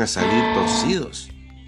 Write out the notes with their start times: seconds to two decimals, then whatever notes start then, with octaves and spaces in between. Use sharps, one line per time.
0.19 A#3 A4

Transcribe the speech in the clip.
a salir torcidos.